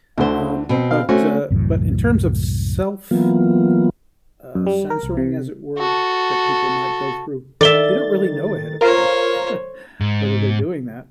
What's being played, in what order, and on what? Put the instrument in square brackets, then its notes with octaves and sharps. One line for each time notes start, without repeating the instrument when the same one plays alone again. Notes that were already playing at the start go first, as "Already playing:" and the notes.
[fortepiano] D2 D3 [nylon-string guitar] E4 C5
[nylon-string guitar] B2 C4
[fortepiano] F5
[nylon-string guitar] A3 [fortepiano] C4 C#4 F#4
[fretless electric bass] C2 F#2 A2 E3
[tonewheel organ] E3 F#3 A#3 B3 F4
[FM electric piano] F#2
G3
A#4
C2
C3
[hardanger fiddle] F#4 A4
[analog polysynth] D#3 A6 [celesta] A4 G7 [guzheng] D5 E5
[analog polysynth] F4 A#4 [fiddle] C5 C#5
[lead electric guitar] G#2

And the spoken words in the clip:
Um, but uh, but in terms of self censoring, as it were, that people might go through, you don't really know ahead of time whether they're doing that.